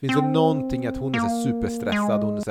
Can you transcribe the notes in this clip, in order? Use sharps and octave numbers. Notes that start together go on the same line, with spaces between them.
C4
A#3
G#3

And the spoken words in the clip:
finns väl någonting att hon är så här superstressad, hon är så